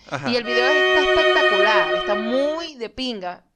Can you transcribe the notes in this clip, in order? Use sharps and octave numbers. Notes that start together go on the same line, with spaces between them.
F#4 D#5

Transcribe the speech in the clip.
Ajá. Y el video está espectacular, está muy de pinga.